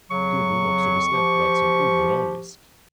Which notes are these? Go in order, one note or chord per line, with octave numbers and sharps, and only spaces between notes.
F2 C#3 F#3 C#6
F3 G4